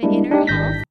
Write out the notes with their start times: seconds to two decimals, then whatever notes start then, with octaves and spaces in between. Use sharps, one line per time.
0.03 G3 G#3 A#3 D4 E4
0.31 D4 D#4 G4 D5
0.47 G#1 G6 A#6 B6